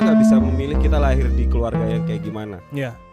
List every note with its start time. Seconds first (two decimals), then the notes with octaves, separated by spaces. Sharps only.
0.01 A3
0.40 E2
0.74 C2
1.74 E3